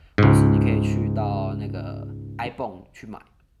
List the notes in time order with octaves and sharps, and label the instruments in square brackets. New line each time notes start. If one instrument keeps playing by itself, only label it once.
[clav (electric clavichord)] C#2 G#2